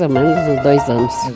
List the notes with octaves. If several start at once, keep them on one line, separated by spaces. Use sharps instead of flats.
F5
E5
F5
A#5
A#5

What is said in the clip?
ou menos uns dois anos. Uns